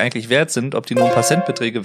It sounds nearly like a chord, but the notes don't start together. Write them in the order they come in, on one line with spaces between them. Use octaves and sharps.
C5 F5 C#5 F4